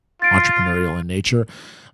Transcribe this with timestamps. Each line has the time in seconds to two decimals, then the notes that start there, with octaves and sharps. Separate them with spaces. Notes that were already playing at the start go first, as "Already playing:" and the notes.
0.22 F4 A6 D7